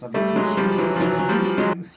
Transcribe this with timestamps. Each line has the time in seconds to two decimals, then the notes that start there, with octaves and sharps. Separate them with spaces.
0.14 G3 A3
0.36 F#3 G#3
0.57 F3 G3
0.78 E3 F#3
0.96 F3
1.00 E3 F#3
1.19 F#3
1.29 F3 G3
1.58 F#3 G#3